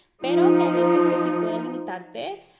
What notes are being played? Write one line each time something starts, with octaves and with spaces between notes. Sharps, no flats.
F3 D#4